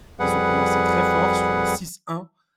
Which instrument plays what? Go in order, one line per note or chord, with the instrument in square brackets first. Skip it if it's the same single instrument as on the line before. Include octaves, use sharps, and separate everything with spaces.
[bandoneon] F2 G3 G#4 B4 F#5